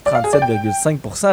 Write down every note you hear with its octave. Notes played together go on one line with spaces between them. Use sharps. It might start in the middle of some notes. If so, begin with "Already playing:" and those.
D5
F5
G#4
D5
G5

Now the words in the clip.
37,5